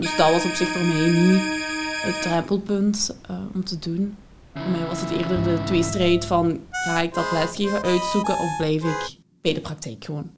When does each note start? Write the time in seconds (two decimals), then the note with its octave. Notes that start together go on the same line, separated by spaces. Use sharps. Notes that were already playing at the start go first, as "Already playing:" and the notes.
0.02 D#4 G#6 D7 D#7
4.56 C#3 E3 E5
5.34 B1 G#2
6.73 F#5
7.14 G#3 C5 B5
7.63 C5
7.83 D#5 B5
8.24 G#5 A5
8.83 G#4 B4 C5